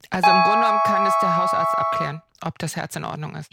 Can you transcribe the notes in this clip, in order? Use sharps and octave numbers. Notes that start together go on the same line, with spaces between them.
E5 G#5 C#6